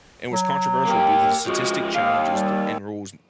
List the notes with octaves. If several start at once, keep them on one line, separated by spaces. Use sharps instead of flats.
F#3
A#3 G4
F3 G#3 F#4
D#2 F5
G3